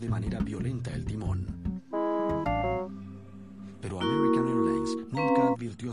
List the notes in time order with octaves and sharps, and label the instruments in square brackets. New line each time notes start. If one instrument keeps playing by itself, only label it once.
[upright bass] A2
F#3
C#4
E1
D#1
G#2
F#2
F2
F#3
[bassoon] G#3 [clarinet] E4
[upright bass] D#2
[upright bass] A1 [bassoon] D4 [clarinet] F5
[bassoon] F#3
[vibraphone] A#3 E4 F#4 A#4 C#6
C4 C#4 B4 F5 A#5